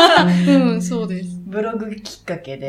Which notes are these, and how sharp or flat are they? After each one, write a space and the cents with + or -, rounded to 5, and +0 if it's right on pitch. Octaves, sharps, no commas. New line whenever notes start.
F3 +30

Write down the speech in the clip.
うん、そうです。ブログきっかけで。